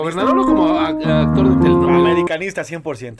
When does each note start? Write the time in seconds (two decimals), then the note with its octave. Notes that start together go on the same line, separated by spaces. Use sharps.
0.19 C4
0.48 D#4
0.76 D#4
1.04 D#2
1.33 F2
1.60 F3
1.88 F3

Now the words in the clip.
gobernador o como a- a- actor de telenovela? Americanista 100%.